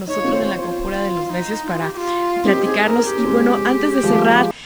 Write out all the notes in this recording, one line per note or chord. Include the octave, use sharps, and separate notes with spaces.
D#4 C#5
F4
C4 D#4
C5
F4
F4
F4
D#4
F4
G4
G4
F4
C4 D#4 G4
G#4
A#4
G4
C#4
G#3 C4
F3 G#3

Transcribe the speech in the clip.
nosotros en la Conjura de los Necios para platicarnos. Y bueno, antes de cerrar,